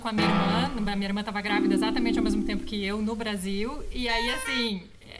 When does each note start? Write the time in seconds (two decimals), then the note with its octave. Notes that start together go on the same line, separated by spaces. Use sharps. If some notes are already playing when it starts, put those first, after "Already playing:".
0.18 F2 A2 E3
1.47 G3 C4 D4 E4 F#4
4.08 A#5
4.28 C5
4.45 A#4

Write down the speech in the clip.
com a minha irmã. A minha irmã estava grávida exatamente ao mesmo tempo que eu no Brasil. E aí, assim,